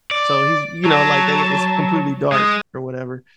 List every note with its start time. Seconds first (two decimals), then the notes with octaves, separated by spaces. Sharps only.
0.11 D5
0.85 F#3 A5
2.32 G#3 D#6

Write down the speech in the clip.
So he's, you know, like they, it's completely dark or whatever.